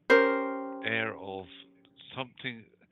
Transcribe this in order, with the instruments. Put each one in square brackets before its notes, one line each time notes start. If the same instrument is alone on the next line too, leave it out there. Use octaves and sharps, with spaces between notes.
[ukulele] C#4 G4 A#4 C5